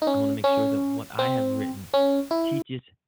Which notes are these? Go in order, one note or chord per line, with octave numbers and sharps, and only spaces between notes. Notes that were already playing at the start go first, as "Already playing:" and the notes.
D#4
C#4
C#4
C4
C#4
E4